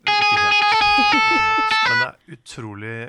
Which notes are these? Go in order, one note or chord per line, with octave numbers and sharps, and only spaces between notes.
G#4
G#4
G#4
G#4
G#4
A4
G#4
A4
A4
B4